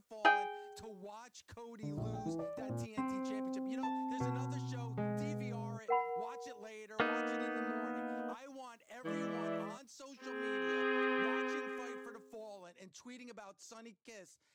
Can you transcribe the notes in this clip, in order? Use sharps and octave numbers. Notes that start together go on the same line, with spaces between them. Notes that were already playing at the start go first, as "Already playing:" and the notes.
G#4 G5
D3
A#1
G5
E3
D5
C4
A#2
C4
A5
B2
G#3
A#4 F#5 B5
A#3 B3 D#4
E3 G#3 D5 E5
C4 G#4